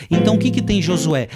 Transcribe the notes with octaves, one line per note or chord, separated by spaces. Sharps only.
A2 F3 G#3 B3 F4
E3 A3 C4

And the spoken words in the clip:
Então o que, que tem Josué?